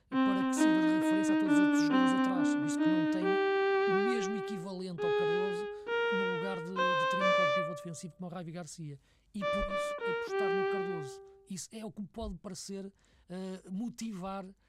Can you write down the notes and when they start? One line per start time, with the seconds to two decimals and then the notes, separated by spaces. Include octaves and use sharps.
0.13 C4
0.57 D#4
1.02 D#4
1.46 D4
1.90 C4
2.35 D4
2.79 D#4
3.23 G4
5.00 G#4
5.89 A#4
6.77 C5
7.21 D5
9.42 D5
9.71 D5
10.01 A#4
10.31 G4